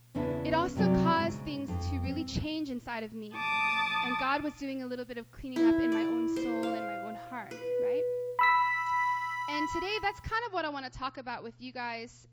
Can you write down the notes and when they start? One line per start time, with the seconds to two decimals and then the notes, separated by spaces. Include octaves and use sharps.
0.15 E2 C#3 B3 C#4 D4 E4
0.75 D#2 C3 F#3 D5
1.16 G#2 C#3
1.68 F2
2.04 C4
3.34 A5 D6 D#6 A6
5.56 E4
5.92 D5
6.36 C5
6.63 F5
7.51 B4
8.39 B5 E6 B6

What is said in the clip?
it also caused things to really change inside of me. And God was doing a little bit of cleaning up in my own soul and my own heart, right? And today, that's kind of what I want to talk about with you guys.